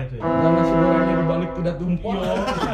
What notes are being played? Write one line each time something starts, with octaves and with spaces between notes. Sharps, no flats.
E3 C4